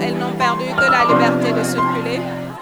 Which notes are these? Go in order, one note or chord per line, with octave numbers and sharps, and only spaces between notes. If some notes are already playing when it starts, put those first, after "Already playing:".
Already playing: E3 G3 D4
C6
F6
E6
D6
C3 F3 B3 D4 C6
C6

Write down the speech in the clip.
Elles n'ont perdu que la liberté de circuler.